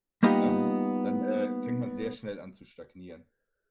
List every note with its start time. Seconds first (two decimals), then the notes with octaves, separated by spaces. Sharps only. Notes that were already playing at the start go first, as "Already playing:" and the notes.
0.23 G3 A#3 B3 D#4 F4 G4